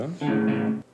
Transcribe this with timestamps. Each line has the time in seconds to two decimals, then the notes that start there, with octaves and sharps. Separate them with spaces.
0.21 D3
0.27 A2 C#3
0.48 A2 C#3